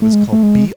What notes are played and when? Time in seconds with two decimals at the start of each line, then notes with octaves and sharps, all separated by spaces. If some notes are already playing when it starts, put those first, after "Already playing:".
0.02 A3
0.13 G#3
0.33 A3
0.43 G#3